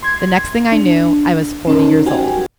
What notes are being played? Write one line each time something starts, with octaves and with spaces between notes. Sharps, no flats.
C6 G#6
D4
C#4 D#4 A#4
F#4 G4 C5 G5 G#5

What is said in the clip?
The next thing I knew, I was 40 years old.